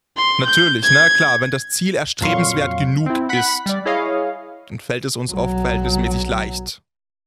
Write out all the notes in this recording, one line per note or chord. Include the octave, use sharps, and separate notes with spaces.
C6
G6
G#6
F2 A#2 F#3 F5 C6 C#6
C4 E4
F#5 B5 F#6 B6
G3 D5
E4 G#4 C#5 D#5 F5
B1 F#3